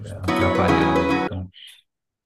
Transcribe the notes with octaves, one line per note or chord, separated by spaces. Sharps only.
F#3 B3 E4 C#5
C#5
B4
C#3 F#3 C#4 E4 G#4
G#4
B4
F#3 C#4 E4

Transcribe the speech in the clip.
atrapalhar, né? Então,